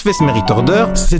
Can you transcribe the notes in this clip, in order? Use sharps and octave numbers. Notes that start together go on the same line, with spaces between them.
B5
F#2 A5
F#5
C#3 F#3
D5